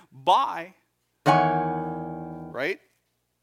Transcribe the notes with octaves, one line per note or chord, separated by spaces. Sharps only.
E2 D#3 C#5 F#5 G#5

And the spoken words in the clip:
Bye right?